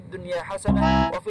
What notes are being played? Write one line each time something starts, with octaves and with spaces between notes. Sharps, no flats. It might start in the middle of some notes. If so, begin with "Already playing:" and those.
C2
E4 G#5 A#5